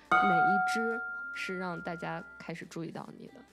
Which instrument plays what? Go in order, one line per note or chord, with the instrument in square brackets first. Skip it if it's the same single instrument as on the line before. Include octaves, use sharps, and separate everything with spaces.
[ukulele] F#5 [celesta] D#6 [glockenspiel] F6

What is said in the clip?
哪一支是让大家开始注意到你的？